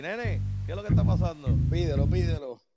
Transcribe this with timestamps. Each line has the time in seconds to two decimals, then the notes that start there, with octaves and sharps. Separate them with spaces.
0.24 G1
0.89 A1 D2 G#2 E3
1.46 G#1 D#2 C3
1.96 G#1 D2 G#2